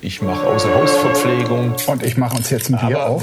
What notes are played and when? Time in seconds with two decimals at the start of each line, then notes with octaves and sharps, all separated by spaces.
0.20 D3 F3 C#5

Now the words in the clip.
Ich mache Außerhausverpflegung. Und ich mache uns jetzt ein Bier Aber auf.